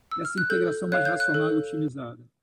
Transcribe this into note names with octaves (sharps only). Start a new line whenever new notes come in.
E6
F6
F#6
A4 G6
C#5 F5 F#6
G6
F#6
A4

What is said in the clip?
essa integração mais racional e otimizada.